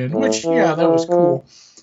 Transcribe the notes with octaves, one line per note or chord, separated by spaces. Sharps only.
A2
E3
E3
F3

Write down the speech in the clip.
end, which, yeah, that was cool.